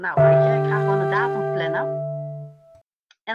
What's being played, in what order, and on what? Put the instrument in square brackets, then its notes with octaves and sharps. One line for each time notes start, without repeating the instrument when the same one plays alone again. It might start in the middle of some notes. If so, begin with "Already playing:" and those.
[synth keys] D3 [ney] G4 [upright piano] E5